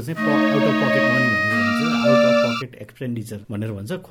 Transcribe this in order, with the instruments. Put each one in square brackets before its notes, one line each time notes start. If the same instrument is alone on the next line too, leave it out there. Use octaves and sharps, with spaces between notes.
[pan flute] A3 [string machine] D#4 C#5 [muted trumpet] D#5
[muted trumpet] D#5
[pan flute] A#3 [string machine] D6 E6 F6
[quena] D5